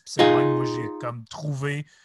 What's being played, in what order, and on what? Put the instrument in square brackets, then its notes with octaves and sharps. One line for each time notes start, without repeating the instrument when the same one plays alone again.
[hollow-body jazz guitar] D#4 F4 G#4